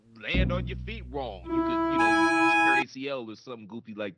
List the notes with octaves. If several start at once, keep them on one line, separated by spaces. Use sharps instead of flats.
B1
E4
G#5